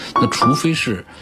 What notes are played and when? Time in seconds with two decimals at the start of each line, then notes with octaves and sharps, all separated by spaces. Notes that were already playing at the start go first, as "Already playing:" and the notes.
0.16 C#6
0.42 D6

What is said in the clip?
那除非是